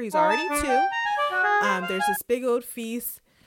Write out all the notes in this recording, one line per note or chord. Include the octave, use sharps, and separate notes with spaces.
D#4
A5
D4
G5
A#5
G#5
D5
F#4
G#4
C5
F5
G#5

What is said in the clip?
He's already two. Um, there's this big old feast.